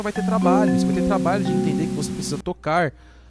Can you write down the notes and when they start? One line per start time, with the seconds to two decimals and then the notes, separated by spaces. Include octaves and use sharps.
0.16 F#3
0.42 C4 F#4 C5
0.67 F#3
0.93 C4 F#4 C5
1.19 C3
1.45 G3 A#3 F#4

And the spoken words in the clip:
vai ter trabalho. Você vai ter trabalho de entender que você precisa tocar